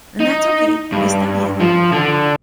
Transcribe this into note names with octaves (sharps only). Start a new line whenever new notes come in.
D#4
G2
F3
D3